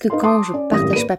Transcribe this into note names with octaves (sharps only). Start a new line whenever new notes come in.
D#4 B4 D#5 F5 C6
A5 C6 D6 D#6
C#4 D5
G#1 F#2 A2 G4 D#6 A#6
A#3 B4 D5 D#7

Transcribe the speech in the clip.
que quand je partage pas